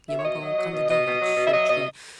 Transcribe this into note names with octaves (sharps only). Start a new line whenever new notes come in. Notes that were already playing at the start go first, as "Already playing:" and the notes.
B2 E5
C#5
B2 D#5
F#3
F#3
B2
B2 D#5
B2
F#3
B2
E5
F#3 D#5
B2 D#5